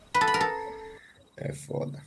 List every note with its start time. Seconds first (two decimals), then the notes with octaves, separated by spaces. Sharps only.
0.14 B4
0.21 A4
0.28 B5
0.34 A#4
0.41 A4